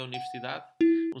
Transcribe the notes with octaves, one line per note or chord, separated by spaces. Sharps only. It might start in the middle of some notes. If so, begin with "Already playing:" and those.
F#5
E4